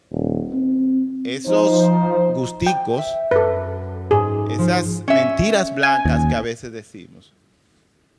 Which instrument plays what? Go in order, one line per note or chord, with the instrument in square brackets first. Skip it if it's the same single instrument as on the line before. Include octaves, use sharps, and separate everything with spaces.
[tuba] D#1
C4
[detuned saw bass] F3 [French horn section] D#4 C5
[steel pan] G5
[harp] E5
[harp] F#2 [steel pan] A4 B4
[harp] G#2 [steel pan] G#4
[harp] F3 F4
[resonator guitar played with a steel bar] C#4 E5
[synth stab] G#5
[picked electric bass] D#2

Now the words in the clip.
Esos gusticos, esas mentiras blancas que a veces decimos,